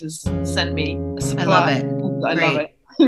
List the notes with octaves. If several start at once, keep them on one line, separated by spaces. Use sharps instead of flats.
F2 C#3 E3 F3
C3 D#3 G#3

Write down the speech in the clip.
has sent me a supply. I love it. I Great. love it.